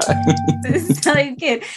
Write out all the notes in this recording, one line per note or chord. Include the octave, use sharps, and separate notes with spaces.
G2 E3 A#3 G5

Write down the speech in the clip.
So good.